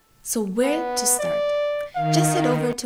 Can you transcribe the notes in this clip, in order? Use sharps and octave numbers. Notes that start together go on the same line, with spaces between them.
B3
D5
D#3 F5